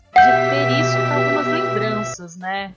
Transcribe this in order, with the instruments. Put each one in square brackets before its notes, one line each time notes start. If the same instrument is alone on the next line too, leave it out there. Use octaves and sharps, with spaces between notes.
[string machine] B2 G4 B6 [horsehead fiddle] E5 [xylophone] F#5 G6